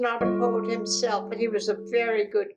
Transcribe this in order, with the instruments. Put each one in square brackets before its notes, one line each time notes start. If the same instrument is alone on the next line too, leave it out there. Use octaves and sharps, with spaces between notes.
[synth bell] G3 F4 A4